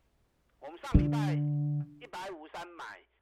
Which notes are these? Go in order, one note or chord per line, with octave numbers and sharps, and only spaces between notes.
D3